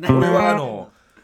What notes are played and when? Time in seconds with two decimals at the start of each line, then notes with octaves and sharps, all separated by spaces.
0.09 C3
0.22 F3
0.39 G#3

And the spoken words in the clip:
何俺はあ何の？